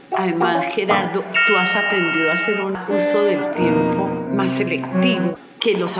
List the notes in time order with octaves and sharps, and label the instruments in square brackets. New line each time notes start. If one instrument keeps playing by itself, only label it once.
[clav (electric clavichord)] F#4 G4 E5
A#3 F#4 G4
C#4 F4
A#1 G2 D3 D#3 A#3
[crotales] F6 A#6 C#7 E7 F7
[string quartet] D4
F2 B2 A#3 D#4
C3
F#3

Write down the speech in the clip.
Además, Gerardo, tú has aprendido a hacer un uso del tiempo más selectivo que los